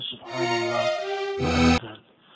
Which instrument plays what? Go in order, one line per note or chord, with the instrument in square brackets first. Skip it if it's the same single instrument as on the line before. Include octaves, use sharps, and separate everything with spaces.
[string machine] F4 A#5 C#7
D#5 F5
G4
E2 B3 G5 D#6 E6 C#7